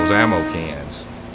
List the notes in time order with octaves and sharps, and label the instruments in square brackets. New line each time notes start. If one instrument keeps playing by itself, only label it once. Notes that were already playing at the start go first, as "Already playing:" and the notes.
Already playing: [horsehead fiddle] D#4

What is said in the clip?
those ammo cans.